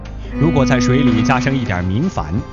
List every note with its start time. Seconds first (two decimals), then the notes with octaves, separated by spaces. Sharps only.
0.31 B2 B3